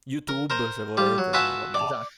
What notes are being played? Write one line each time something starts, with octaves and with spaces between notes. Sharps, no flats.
A#4
A#4 C5 A#5
G3 F4
F#3
F4 F#4 B4 E5 G#5 A5
D5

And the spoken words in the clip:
YouTube se volete, ma vabbè. No, esatto.